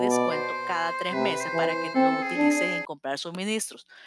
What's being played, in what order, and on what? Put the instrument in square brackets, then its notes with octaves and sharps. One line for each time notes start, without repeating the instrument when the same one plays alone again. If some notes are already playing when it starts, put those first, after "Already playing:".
Already playing: [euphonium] B2
[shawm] D5
C5
C5
[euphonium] C3 [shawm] B4
[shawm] C5
[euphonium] E3
[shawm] C5
[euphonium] C4 [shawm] A4
[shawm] G#4
[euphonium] D4
[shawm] G#4